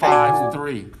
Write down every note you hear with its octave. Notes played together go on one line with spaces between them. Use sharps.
F#4 D5 G#5